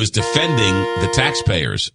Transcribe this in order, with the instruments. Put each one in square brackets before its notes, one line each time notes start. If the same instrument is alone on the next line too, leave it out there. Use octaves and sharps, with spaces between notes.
[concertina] F4 A#4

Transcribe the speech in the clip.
is defending the taxpayers